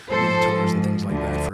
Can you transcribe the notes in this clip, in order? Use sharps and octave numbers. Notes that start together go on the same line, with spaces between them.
G#2 F3 A4 C5
D2 D3 F3